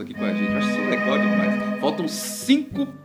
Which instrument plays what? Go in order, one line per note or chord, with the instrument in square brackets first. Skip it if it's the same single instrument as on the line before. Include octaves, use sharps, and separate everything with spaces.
[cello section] G#3 B3 D#5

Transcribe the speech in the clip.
aqui com a gente. Eu acho isso legal demais. Faltam cinco